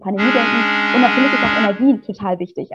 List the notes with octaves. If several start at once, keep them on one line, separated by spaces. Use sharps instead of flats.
G#3 C#4 D4 G#4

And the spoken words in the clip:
Pandemie denken. Und natürlich ist auch Energie total wichtig.